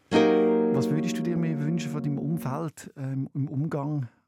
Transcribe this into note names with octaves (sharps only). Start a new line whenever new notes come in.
F#3 A#3 D#4 G4 A#4